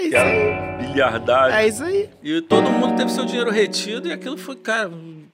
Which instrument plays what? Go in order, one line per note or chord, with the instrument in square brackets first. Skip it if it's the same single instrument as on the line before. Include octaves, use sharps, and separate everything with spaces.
[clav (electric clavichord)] G#1 F#2 D5 E5
[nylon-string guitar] F#3 G3 A#3 D#4 F#4 G4